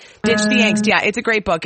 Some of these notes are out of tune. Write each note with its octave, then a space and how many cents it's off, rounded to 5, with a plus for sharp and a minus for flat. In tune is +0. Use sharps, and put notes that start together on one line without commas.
G#3 +25